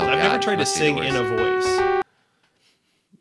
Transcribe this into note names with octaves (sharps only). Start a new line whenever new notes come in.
G4
F#4
F#4
F#4
G4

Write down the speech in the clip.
Oh, I've never tried to be sing in a voice.